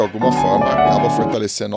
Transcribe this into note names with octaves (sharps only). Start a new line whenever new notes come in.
D3 F#3 B3 A5
G#5
C#3 F#3 A3
D5
E5
F#5
D3 F#3 B3 G#5
E3 G#3 C#4